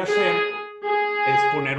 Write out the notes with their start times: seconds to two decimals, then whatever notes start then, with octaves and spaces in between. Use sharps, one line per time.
0.10 G#4
0.83 G#4